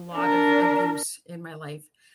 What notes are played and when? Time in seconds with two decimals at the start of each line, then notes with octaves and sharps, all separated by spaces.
0.15 D4 A#4